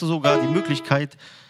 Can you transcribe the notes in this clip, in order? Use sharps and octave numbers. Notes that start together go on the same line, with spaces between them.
E5
G#4
E4